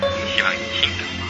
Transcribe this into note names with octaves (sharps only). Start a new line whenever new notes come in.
C#5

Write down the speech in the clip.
希望你听着